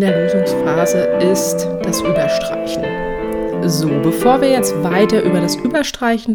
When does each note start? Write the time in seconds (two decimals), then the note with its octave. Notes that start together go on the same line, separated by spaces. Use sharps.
0.08 E2 B4 D5
0.43 C3 E3 G3 D4
0.77 E2 B4 D5
1.11 C3 E3 G3 D4
1.46 F2
1.81 E3 A3
1.94 C5
2.05 D5
2.15 F2 C5 E5
2.50 E3 A3
2.83 F2 A4 C5
3.18 E3 A3
3.53 F2
3.87 E3 A3
4.21 F2 G4 B4
4.56 D3 G3 D4
4.90 F2 F4 A4
5.25 D3 G3 D4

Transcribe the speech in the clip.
der Lösungsphase, ist das Überstreichen. So, bevor wir jetzt weiter über das Überstreichen